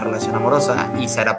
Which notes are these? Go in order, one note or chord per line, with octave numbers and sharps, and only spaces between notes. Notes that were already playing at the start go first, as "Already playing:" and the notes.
G3 F4
A#2 G4
G#4
G3 G4
G3 G4
A#2 G4
A#2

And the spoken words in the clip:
relación amorosa y será